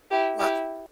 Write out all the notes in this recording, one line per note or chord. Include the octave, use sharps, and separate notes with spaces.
E4 G4
E4 G4